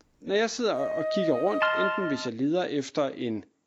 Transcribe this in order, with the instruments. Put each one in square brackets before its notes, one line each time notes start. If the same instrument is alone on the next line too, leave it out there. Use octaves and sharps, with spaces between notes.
[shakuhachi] D#5
[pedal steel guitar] A5 C6 F6